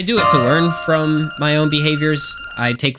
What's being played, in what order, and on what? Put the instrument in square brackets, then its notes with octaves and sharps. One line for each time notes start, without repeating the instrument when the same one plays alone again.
[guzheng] F4 D5 D#5 [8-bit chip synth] F6